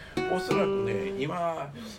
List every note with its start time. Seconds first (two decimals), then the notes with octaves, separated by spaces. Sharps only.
0.17 F#4
0.51 G3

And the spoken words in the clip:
おそらくね今